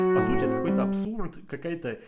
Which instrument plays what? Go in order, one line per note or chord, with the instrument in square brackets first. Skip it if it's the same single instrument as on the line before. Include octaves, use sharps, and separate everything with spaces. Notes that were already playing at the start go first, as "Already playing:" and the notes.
Already playing: [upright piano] F#3 [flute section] F#4
[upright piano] A2
C4
G3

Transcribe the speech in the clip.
По сути, это какой-то абсурд, какая-то